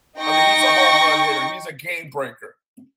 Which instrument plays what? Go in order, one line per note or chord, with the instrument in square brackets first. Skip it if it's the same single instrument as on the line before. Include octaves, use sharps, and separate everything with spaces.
[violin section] D#4 G5 C#6 A#6